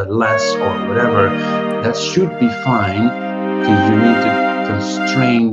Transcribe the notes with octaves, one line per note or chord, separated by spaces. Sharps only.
D#3 G3 A#3 C#5
D#5
D#5
F5
G3 C4 D#4
G5
F5
F5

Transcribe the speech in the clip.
LeSS or whatever. That should be fine because you need to constrain